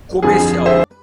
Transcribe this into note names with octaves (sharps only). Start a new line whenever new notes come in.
F2 D3 F3 G#4
C5 E5